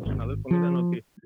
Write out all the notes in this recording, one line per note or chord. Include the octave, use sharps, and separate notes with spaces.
G#1
F3